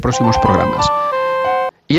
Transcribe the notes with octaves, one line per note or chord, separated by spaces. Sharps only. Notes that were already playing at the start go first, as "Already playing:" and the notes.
C5 G5
A5
G5
B5
D5 A5
C5
F#5